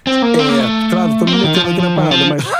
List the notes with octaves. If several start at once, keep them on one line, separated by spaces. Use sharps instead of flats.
C4
A#3
C4
A#3
A3
C4
A#3
D#3
F3
F3
F3
D#3
F3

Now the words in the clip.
É, claro, tô me metendo aqui na parada, mas